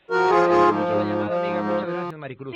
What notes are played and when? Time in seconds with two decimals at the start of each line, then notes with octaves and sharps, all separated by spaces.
0.10 F3 F#4 A#4
0.30 F3 F4 G#4
0.49 G#2 F4 G#4
0.68 F3
0.87 G#2
1.06 F3
1.26 F3
1.44 G#2
1.64 F3
1.83 F3